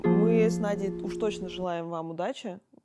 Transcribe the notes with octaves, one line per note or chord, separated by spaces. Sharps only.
F3 A#3 F4 G#4